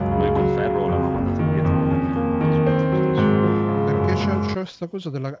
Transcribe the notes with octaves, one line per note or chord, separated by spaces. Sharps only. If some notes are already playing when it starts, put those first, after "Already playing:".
Already playing: C#2 F#2 F#3
C#3
F#3
C#3
F2
F#1
D#3
F2
C#4
A#3
D#3
C4
F#3
G#2
F3
C#3
F#2
G#2